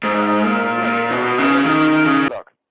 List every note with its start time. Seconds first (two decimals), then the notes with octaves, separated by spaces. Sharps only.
0.03 G#2
0.44 A#2
0.84 A#2
1.11 B2
1.39 C#3
1.65 D#3
2.05 C#3